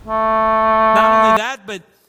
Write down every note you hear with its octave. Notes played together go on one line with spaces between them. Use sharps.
A3